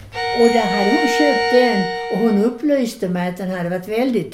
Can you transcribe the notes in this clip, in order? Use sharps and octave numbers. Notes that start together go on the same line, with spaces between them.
A#4 F#5